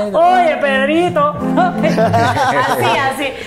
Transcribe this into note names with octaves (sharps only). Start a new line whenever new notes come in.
B3
G#3
F3
F3 G#3 C4
E3 F3 A3 C4
G#2